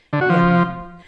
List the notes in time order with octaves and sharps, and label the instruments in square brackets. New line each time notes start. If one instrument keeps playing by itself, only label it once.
[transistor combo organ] D3
F#4
F3